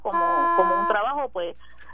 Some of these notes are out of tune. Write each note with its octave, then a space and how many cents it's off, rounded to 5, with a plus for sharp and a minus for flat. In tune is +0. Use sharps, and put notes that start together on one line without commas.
F4 -40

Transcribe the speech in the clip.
Como, como un trabajo, pues